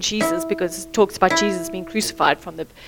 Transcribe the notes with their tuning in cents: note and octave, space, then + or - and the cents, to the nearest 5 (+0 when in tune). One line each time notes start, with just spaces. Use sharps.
E4 -15
E4 +0